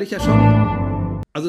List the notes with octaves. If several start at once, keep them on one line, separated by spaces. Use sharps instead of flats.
A#1 A2 E3 D4
G1 F2 E3